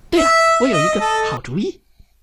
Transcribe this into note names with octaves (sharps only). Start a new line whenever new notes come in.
E5
D#5
A4